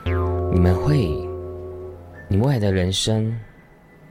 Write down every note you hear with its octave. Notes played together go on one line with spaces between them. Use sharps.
F2 F#4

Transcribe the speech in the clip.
你们会，你们未来的人生